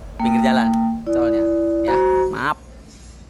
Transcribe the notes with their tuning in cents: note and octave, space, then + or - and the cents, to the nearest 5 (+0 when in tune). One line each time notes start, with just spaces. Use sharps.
A#3 -35 G5 +0
E4 +15 D5 -10
F#4 +20 C5 +0 A#5 +25